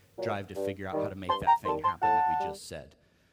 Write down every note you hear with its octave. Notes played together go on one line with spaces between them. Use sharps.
A#2 F#3
G2
D#3 G3
G2 A5 C6
G5 A#5
D#3 G3 A5 C6
A5 C6
A2 F#5 A5
G3